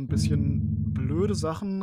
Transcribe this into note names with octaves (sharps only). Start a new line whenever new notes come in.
E2 G#2 D3 D#3 G#3 A3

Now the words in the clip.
ein bisschen blöde Sachen